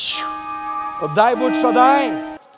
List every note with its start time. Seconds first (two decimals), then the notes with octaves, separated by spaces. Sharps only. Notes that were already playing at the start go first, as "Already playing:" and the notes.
0.13 D#4 G#5 D6
1.33 D#4 E5 G5 A5